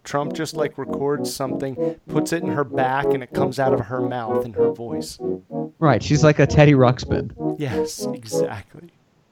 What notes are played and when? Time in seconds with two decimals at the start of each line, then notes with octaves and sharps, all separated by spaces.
0.21 F#3 B3 E4
0.52 D#3 G#3 B3 E4 A#4
0.84 F#2 D#3 A#3 D#4
1.14 B2 F#3 C#4 F#4
1.45 F#2 C#3 E3 G#3
1.76 D#3 A#3 E4 B4
2.08 D#3 F#3 B3 D#4
2.39 F#3 A#3 D#4 A#4
2.70 C#3 E3 B3
3.01 C#3 F#3 C#4 E4 G#4
3.33 G#2 D#3 F#3
3.63 B2 F#3 C#4 G#4
3.95 B2 F#3 C#4 F#4
4.26 A#2 G#3 B3 F#4 B4
4.57 C#3 F#3 A#3 D#4 A#4
4.89 E2 D#3 A#3 D#4
5.20 F#2 E3 B3 F#4
5.51 D#3 A#3 C#4
5.82 G#2 E3 A#3 D#4
6.14 D#3 F#3 B3 F#4
6.44 E3 A#3 E4 A#4
6.75 E2 B2 G#3 D#4
7.06 D#3 F#3 A#3 C#4 G#4
7.38 D#3 A#3 D#4 F#4
7.69 F#3 A#3 D#4 A#4
8.00 C#3 G#3 B3
8.31 E3 G#3 C#4 G#4 B4